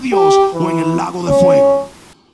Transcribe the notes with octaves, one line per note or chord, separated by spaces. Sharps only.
G4
E3
C#4